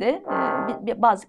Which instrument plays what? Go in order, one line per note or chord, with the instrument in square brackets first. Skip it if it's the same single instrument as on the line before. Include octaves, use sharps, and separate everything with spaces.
[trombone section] C2 C3 D#3 A3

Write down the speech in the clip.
de bazı